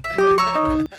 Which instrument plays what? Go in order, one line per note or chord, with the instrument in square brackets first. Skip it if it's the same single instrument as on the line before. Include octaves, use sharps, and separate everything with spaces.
[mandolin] E5
[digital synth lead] G4 [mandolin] D#5 D6
[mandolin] C#5 A#5 E6 [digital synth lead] C#6
[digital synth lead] D#4